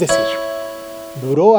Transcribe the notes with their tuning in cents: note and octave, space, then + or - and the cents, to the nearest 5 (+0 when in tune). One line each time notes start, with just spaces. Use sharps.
E4 +0 C#5 +0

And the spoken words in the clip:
decir, duró